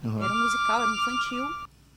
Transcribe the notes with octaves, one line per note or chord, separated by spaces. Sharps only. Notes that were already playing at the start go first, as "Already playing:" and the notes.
D6 F6